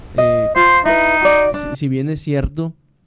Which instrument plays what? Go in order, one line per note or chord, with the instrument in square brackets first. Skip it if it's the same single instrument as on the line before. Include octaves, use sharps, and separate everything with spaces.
[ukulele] D#5
[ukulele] F4 [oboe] C5
[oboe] D#4 [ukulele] E4 B4
[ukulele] F#4 D5
D4